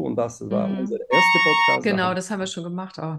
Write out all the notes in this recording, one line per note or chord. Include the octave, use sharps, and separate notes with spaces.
A#5 C#6